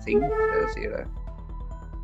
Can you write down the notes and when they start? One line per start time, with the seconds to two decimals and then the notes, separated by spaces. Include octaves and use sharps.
0.10 G#4
0.19 F5
0.28 A4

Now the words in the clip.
Thing. Sier det.